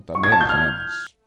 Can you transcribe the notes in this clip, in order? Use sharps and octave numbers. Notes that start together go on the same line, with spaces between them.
C#6
G#6
A5
G6
F6